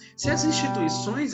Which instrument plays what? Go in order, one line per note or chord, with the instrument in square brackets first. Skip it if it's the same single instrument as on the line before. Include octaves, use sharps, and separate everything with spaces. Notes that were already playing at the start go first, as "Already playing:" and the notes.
[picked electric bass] B2 [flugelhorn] G3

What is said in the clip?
Se as instituições